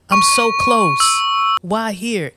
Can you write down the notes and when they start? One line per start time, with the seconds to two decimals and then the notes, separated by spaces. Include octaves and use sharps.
0.12 C#6
1.00 E6